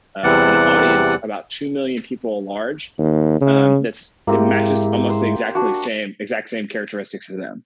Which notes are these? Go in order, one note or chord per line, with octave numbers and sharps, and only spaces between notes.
E2 C3 E3 G3 D5 F#5
D#2
C#3
G#2 G#3 A#3 C4 E4 G4
C5
D4 F#4